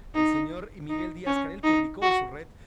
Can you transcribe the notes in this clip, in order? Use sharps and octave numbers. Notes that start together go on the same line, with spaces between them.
D#4
D#4
C#4
D#4
F#4